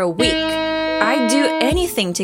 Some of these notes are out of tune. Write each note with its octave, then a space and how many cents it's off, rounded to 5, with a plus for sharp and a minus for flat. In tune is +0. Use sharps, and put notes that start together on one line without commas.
D#4 +40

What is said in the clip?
a week. I'd do anything to